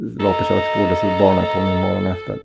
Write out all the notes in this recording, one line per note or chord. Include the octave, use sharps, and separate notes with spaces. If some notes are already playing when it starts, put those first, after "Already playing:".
A4 D#5 A#5